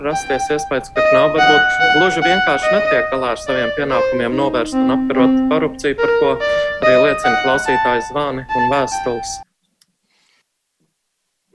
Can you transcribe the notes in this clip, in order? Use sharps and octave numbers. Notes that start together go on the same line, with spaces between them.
G5
D#5
F#5
F#5
F#5
D#5
D5
C5
D#4
C4
C4
A#4
D5
D#5
F#5
A5
A5
G5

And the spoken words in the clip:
rasties iespējas, ka knāba varbūt gluži vienkārši netiek galā ar saviem pienākumiem novērst un apkarot korupciju, par ko arī liecina klausītāju zvani un vēstules.